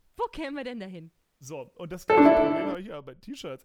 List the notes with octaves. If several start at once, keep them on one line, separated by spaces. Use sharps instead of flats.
A4
D4
E4